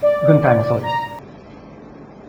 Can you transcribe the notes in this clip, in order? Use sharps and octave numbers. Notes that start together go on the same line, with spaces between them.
D5
A#5